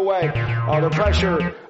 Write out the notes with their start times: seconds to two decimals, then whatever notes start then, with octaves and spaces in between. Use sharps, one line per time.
0.22 D3
0.35 A#2
0.48 A#2
0.72 D3
0.92 D#3
1.05 D#2
1.19 F3
1.40 F3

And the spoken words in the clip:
way, uh, the pressure,